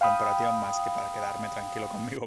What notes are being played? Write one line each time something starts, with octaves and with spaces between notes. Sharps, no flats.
F5 G5 B5 D#6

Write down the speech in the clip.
comparativa más que para quedarme tranquilo conmigo